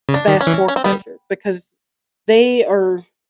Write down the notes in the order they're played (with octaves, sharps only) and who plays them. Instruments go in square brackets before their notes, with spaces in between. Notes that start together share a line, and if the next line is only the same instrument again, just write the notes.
[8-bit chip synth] C#3
[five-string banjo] D4
[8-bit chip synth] D#3
[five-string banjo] C#4
[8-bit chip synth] E3
[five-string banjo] C#4
C4
[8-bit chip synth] G3 [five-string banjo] B3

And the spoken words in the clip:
fast foreclosure because they are